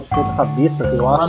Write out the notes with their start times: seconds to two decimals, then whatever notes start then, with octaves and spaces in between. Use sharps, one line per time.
0.11 A1 G2 F#5 C#6
0.42 D3
0.84 C#2 C5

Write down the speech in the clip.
de ponta cabeça, que eu acho.